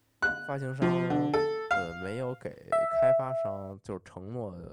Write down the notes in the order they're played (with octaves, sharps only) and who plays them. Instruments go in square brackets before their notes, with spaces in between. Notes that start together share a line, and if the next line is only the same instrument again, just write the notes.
[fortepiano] F#6
F3
D3
A4
F5
[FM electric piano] E5